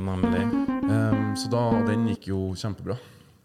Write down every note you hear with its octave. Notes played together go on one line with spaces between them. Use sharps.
A#3
A#3
C#4
C4
C#4
C4
A#3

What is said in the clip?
Nemlig. Um, så da, og den gikk jo kjempebra.